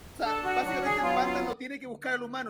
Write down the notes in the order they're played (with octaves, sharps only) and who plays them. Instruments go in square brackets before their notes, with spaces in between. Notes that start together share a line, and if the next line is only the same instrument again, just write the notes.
[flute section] G#4
[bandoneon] D4 [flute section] A4
[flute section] F#4
[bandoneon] F#3 [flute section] F#4
[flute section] G#4
[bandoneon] B3 [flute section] F4
[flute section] F4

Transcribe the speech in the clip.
O sea, básicamente el panda no tiene que buscar al humano.